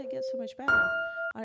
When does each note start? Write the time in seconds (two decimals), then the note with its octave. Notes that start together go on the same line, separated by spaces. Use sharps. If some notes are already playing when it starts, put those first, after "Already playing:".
Already playing: C5
0.68 E5 F6